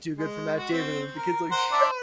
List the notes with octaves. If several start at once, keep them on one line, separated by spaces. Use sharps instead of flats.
G#3
F#4
C4
A#4
A#4 C5 F#5
D4 D5 E5